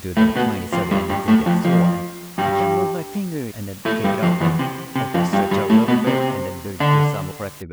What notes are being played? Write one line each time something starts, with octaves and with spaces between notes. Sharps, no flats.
A2 A3
B2 B3
F2 F3
G2 G3
G2 G3
A2 A3
F2 F3
F2 F3
G2 G3
A2 A3
G2 G3
F2 F3
E2 E3
C3
C3
F2 F3
G2 G3
G2 G3
A2 A3
B2 B3
C3 C4
D3 D4